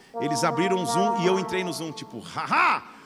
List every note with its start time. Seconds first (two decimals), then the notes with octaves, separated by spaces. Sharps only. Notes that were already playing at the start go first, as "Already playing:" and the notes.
0.15 A#3
0.51 A#3
0.87 A#3
1.23 A3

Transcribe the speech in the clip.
eles abriram um Zoom e eu entrei no Zoom, tipo, haha!